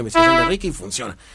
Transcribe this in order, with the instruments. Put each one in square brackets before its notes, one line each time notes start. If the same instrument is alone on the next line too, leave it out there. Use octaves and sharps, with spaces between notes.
[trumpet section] E4